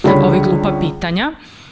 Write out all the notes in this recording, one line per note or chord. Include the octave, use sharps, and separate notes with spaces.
C#2 D3 G3 G#4 C#5 B5